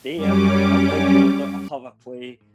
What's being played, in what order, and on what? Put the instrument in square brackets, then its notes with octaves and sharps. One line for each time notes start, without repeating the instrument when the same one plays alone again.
[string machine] F#2 G3 C#4 D6